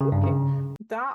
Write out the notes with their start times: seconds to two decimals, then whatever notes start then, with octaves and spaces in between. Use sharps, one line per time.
0.01 C#3
0.12 G2
0.24 C#3